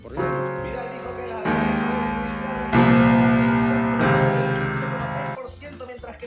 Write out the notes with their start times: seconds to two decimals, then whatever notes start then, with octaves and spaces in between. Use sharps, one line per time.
0.17 C#3 F#3 C4
1.45 D#2 D#3 G#3
2.73 C2 A#2 F3
3.99 C#2 C3 D#3